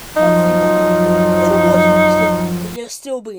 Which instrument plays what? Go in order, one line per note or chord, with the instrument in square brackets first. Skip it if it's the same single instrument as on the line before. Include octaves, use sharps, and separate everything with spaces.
[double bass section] F#2 F3 F#3 [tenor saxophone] D#4